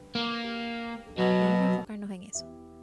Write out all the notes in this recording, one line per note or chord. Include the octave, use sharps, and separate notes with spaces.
A#3
B2 F#3